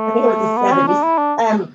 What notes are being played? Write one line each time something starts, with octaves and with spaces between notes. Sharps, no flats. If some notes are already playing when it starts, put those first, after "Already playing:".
Already playing: A3
B3
C#4
D4
E4
D4